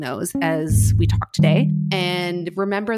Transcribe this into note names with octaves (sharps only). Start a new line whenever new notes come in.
C#4
G#1 E2 G#2
D#3 G3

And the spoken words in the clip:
those as we talk today. And remember